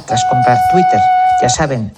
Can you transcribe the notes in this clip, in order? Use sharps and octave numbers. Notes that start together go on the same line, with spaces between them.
F#5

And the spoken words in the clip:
tras comprar Twitter. Ya saben,